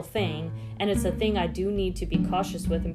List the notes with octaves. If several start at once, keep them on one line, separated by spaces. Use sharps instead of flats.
A2
C#2 G#3 A#3
G1
E3 F#3 A3 D4
A#1 D#2 F#3